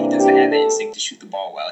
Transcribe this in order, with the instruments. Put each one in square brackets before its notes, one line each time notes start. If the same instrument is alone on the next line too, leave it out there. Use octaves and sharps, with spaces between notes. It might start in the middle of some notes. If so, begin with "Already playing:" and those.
Already playing: [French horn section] C3 E3 A#3 D4
G4
A4